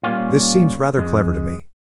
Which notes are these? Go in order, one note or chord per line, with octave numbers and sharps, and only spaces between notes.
A#2 G3 A#3 C#4 F4
F2 G#3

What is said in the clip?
This seems rather clever to me.